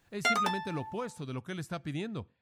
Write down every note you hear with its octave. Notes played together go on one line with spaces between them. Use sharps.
F5
D#6
A5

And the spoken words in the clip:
Es simplemente lo opuesto de lo que Él está pidiendo.